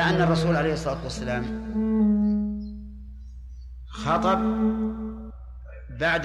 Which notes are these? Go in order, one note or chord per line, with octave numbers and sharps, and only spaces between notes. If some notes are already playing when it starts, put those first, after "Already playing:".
Already playing: E3
A3
A3
G#3
A3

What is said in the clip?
أن الرسول عليه الصلاة والسلام خطب بعد